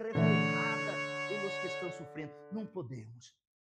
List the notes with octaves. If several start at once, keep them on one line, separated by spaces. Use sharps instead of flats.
A#2 D3 E3 A3 C#5